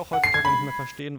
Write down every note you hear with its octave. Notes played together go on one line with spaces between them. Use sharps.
F#5
C7
G#6
B5